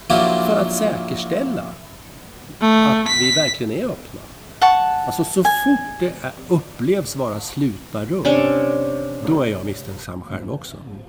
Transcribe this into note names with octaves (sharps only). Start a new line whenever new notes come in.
A#1 A#2 F#3 E4 F4 G4
A3
B6
F#5 A5 C#6
G#5
C3 C#4 D4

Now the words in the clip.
För att säkerställa att vi verkligen är öppna. Alltså så fort det upplevs vara slutna rum, då är jag misstänksam själv också.